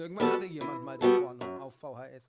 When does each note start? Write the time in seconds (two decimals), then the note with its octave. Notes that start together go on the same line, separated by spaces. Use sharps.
0.20 G3 B3 F#4 A4
0.61 E3
1.01 G3 B3 F#4 A4
1.41 F#2